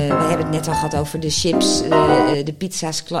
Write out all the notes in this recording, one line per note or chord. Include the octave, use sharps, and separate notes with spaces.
G#1 C5 E6
A5
G3 C4 D#4 F4
F#4 D#5 E5 A#5 C6
D#4 G4 B4 F#5 B5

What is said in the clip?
we hebben het net al gehad over de chips, uh, de pizza's,